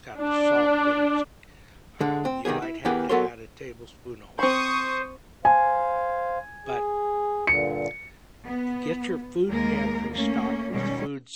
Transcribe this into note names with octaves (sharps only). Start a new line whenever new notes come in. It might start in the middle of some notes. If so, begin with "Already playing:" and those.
D4
D3 G#3
C4
C3 D#3 G3 B3 G#4
E4
E2 E3 B3 G4 G#4 A#4
F#3 B3 A4 A#4 C#5 C6
C4 C5 B5 C#6 D#6
C5 F5 G#5
G#4
G2 A#2 D3 C#7
B3
D#2 G#3 A#3 A#4
A3 A#3 C#4
B2 D#3 G3 G#3 C#4